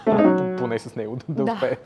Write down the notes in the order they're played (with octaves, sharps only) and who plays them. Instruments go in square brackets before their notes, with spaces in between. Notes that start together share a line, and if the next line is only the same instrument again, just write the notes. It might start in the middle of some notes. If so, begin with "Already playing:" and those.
[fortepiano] A3
G#3
D#4
F#3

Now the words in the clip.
Поне с него да, да успее.